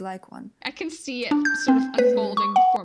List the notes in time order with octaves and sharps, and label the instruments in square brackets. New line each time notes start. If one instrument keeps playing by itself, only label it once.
[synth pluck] D4
G6
C4
B4
C#6
F#5